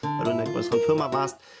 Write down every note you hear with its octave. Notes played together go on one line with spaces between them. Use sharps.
D3
E4
F4
A#4
E5
F#4